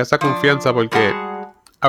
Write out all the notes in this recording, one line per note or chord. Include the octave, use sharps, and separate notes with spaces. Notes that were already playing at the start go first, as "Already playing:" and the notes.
F3 D4
G3 G#3 F#4 G#4 F#5 A5